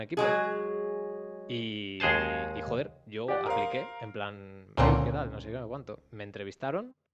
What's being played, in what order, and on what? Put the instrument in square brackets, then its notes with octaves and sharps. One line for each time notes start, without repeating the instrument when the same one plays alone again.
[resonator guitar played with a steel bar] F#3 G#3 G#4
[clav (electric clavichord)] D#2 G#3 G#4 C5 A5
[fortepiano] G4 D5 F#5
[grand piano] A#4 F5 [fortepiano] C5 D#6
[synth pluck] C#2 A#2 D3 C4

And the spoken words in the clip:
equipo. Y, joder, yo apliqué en plan, hey, ¿qué tal? No sé qué, cuánto. Me entrevistaron,